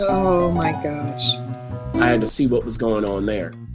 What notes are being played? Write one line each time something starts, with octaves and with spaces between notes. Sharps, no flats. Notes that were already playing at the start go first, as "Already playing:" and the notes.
C#3 F#5
F#5
C#3
E5
C#3 F#5
G#5
C#3 F#5
B2
B2
B2
B2
C#3 E4